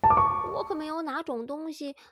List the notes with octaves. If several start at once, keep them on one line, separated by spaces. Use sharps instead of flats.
A5
D6
C#6